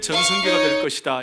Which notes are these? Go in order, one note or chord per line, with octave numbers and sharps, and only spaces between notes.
F5 C#6
D#4 C#5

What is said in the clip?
전성기가 될 것이다.